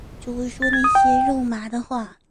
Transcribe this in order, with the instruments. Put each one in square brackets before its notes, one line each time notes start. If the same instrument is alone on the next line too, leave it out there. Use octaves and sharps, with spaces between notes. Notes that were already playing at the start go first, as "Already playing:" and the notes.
[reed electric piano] A6
G#6
D#6
G5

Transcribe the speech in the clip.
就会说那些肉麻的话。